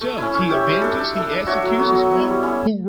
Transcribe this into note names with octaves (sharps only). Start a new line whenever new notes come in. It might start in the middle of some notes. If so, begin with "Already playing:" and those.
A3
C#4 E4
C#4
G4 C#5 E5
G3
D4 A4
D4
A4 E5
D4
F#4 C#5 E5
F#3
B3 F#4 C#5
F#3
B3 E4
G3
C#4 E4